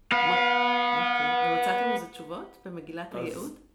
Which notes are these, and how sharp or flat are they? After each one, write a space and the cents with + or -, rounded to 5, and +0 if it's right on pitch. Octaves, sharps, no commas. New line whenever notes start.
B3 -20 F5 +30